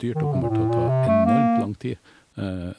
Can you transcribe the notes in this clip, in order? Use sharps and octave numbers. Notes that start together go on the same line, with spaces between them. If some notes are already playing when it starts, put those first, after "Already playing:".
D#3
D3
C3
A#2
A2
A#2
C3
A3
A#3